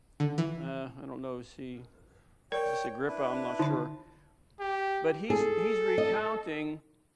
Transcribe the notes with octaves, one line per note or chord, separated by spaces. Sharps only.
D3
E3
A#4 C#5 D5 G5
D4 E4 B4
D3 D#4 B5
G4
G#4 A4
D#5